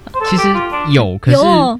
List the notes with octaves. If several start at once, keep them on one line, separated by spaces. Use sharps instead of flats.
C5
A4
G4
F4
D4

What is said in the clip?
其实。有，可是